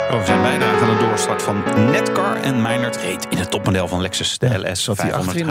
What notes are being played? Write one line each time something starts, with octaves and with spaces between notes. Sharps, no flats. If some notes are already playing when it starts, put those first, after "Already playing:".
Already playing: F#2 C#3 C#5 E5
G#2 F#3 B3
A4
G#4
G#4
A4
B2 A3 C#4 C#5
B4
A4
B4
C#5